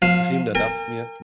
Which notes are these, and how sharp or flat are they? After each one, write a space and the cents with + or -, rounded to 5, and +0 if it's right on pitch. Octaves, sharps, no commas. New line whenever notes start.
F3 +30 F5 +0
A#4 -30 G5 +45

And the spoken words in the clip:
geschrieben. Da dachte ich mir,